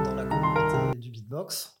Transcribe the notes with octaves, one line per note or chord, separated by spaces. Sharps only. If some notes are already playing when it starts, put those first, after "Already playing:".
Already playing: C2 A4 A5
D#3 A#5
C6
A#4 A#5
C3